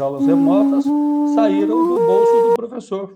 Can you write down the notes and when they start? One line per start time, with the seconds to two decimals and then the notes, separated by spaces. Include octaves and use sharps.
0.18 C#4
0.84 C#4
0.89 D4
1.60 D#4
1.72 E4
1.85 F4
1.96 A#4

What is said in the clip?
aulas remotas saíram do bolso do professor.